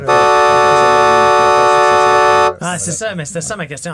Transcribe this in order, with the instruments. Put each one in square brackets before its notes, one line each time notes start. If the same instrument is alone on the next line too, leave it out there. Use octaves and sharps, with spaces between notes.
[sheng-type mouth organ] F#4 A4 D5 D#6